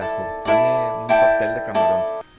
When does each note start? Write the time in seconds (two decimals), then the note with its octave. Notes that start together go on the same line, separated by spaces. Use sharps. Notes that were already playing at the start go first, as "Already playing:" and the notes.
Already playing: E4 A4 D5 A5
0.45 E4 A4 D5
1.09 E4 A4 D5 G5
1.74 E4 A4 D5